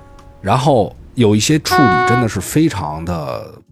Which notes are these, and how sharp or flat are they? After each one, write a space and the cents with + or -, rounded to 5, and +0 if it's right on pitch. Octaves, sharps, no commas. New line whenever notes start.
F#4 -15